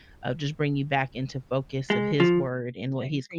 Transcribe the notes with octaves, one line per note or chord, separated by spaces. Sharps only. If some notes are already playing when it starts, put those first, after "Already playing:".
G#3
F3